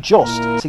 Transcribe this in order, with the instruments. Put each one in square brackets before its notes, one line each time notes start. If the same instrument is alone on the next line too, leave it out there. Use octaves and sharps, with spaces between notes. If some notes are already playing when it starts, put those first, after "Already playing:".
[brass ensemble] A#2 A#3 E4 A#4